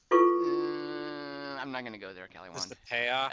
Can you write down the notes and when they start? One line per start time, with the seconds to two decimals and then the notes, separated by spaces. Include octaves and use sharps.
0.11 E4 F4 A4 B4 C#6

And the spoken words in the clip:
Uh, I'm not gonna go there, Kelly What's Wand. the payoff?